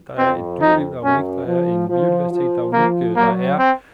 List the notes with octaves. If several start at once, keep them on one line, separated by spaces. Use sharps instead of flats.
F2 C4
D#4
F#2 C#4
F3
F3
F3
F3 A#3
F#3 A#3
C4